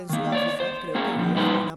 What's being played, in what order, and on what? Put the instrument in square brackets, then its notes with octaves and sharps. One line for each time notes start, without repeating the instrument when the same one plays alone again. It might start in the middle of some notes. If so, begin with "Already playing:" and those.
[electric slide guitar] D#3 A#3
C#5 D5
C5
A#3 C#4 G#4
A#2 F3
A#2 G3 D#4 B4 C5